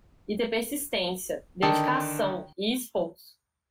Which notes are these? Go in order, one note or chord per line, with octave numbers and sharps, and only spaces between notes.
D3 D#3 A5